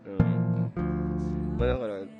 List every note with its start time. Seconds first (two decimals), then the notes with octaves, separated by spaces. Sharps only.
0.20 A#2 E3 F3 A#3
0.77 D2 F3
1.59 B1